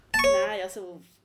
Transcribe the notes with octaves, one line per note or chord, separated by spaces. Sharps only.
A5
C#6
C#5